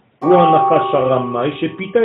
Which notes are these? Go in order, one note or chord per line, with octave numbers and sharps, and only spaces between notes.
F#4 G4 A#4 C#5